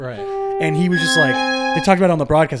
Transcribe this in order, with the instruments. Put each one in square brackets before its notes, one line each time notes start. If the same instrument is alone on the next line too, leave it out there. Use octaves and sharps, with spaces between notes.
[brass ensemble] G4
[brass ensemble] C4 [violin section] G#6
[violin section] G#5